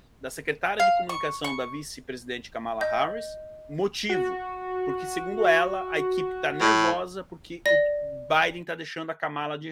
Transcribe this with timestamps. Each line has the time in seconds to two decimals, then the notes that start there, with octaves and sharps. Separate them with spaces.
0.80 F5
1.09 C#6
1.44 C#6
2.81 D#5 G6
4.09 F#4
6.60 A2
7.66 D5 A#6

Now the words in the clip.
da secretária de comunicação da vice-presidente Kamala Harris. Motivo, porque, segundo ela, a equipe está nervosa porque o Biden está deixando a Kamala, de,